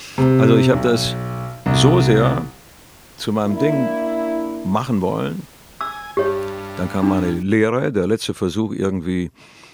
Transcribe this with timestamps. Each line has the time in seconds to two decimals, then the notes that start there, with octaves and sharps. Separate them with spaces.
0.18 C3
0.73 B1
1.66 C2
3.47 A#3 D4 E4
5.81 G#5 E6
6.17 G2 G4 C#5
7.03 D4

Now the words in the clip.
Also ich habe das so sehr zu meinem Ding machen wollen. Dann kam meine Lehre, der letzte Versuch irgendwie